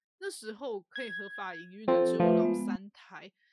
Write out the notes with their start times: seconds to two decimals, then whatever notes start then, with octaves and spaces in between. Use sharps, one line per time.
0.96 G#6
1.88 F3 C4 A4
2.20 F3 A3 B4 E5
2.42 G#3 B3